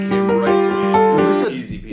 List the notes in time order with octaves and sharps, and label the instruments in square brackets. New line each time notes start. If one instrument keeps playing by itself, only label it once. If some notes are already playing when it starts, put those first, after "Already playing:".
Already playing: [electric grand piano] G3
[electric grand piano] G3 [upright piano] G4
[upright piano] A#4
[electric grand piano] F4 [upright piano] G4
[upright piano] G4
[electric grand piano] G3
[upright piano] A4
[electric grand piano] D4 [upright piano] G4